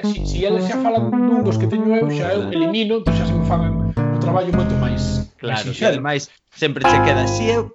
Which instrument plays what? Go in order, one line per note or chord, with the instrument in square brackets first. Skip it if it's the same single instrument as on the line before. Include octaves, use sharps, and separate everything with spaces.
[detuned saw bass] G#3
G1
F#3
C4
A#2
B3
A2
A3
D3
G2
E4
[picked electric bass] G#1 G2 E3 A3
A#2 D3
E1 C3 G#3
[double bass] G#1 [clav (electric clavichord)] C4 F4 [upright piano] G#5 B5